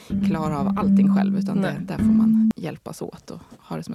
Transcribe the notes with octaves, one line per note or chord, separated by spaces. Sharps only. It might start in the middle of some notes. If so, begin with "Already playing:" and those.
G3
G3
G3
F3
G3
A3
G3
A3